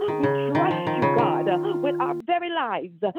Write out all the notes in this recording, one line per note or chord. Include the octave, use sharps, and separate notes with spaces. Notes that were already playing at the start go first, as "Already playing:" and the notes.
Already playing: G#4
D#3
C#3
D#3 F4
F3
D#3
C#3
D#3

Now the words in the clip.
we trust you, God, with our very lives.